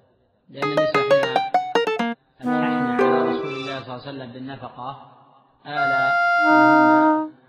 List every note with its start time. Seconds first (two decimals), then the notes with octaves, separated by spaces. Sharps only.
0.62 G#4
0.77 D#5
0.94 G#4
1.11 C#5
1.23 A#4
1.36 G5
1.54 F#5
1.75 A#4
1.87 A4
1.99 A#3
2.43 D#3 B3
2.99 D#3 E4 G4 B4 C5
3.37 D6 E6
5.77 F5
6.41 D#4